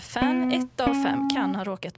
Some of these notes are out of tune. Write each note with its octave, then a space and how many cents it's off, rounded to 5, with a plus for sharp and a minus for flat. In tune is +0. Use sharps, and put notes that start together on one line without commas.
B3 +45
C#4 -10